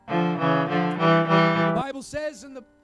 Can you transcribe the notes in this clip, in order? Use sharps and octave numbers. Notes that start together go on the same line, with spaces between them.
D3 F3
C#3 E3
D3 F3
E3 G3
E3 G3